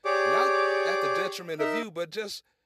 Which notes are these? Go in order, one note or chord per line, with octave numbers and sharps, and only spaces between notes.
G4 G#4 C#5 D5 D6
D#4 A#4 E5